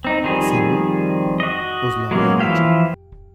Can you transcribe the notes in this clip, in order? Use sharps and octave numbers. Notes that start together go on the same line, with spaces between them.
C4 D#4
D#3 F3 G3 C4 G#4
F#4 D#5
F#3 G#3 A#3 B3 C#4
E3 F3 E5 F5 G5